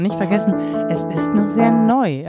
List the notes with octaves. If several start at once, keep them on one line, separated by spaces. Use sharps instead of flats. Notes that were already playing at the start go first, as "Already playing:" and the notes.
E3
A3
D4
A3
E3
D4
D4
E3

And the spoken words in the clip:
nicht vergessen, es ist noch sehr neu.